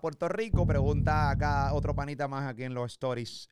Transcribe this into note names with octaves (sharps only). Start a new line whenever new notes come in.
G#1 F#2 A2 D3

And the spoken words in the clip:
Puerto Rico, pregunta acá otro panita más aquí en los stories.